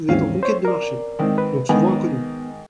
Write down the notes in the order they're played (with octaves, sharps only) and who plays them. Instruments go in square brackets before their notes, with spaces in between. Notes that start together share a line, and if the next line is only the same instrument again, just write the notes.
[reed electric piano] D#2 G#2 E3 [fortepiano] C4 C#4 F5
[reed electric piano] C5 C#5
A#4 D5
[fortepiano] G#2 D#3 C4
[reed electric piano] B4
[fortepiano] G#2 D#3 G#5 [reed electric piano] B3